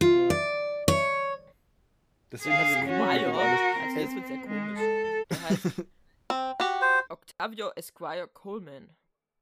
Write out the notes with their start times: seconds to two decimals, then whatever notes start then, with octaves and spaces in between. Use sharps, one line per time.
0.01 F4
0.30 D5
0.88 C#5
2.43 G#4 F5
2.85 C#4 F#4
3.37 F#4 A#4
3.80 C4
4.47 G#3
4.77 A4
6.30 C4
6.60 F#4 G4
6.82 C5